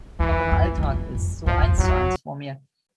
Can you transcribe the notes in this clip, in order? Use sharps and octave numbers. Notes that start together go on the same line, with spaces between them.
E2 E3
F2
E2
F2
F2
E2 F3
F2
E2 F#3